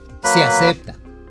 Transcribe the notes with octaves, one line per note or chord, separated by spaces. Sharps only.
F#3 A#3 B4 B5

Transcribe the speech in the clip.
si acepta?